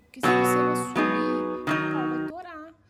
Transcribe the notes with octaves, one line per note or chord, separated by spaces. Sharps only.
B2 F#3 B3 F#4
F#3 B3 D#4 G#4
D#3 F#3 D#4